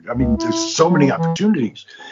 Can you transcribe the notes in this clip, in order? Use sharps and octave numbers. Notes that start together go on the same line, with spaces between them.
C#2
E4
F#3
E3